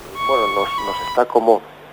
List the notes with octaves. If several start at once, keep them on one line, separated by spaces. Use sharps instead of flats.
C#6
B5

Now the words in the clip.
bueno, nos, nos está como